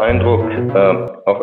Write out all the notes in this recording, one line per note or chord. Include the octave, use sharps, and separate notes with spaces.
F#2
G2
A2
B2
C#3
B2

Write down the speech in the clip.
Eindruck, äh, auch